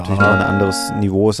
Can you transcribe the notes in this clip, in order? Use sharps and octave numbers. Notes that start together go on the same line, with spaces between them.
A#3 C#4 F6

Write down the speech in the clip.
natürlich nochmal ein anderes Niveau ist.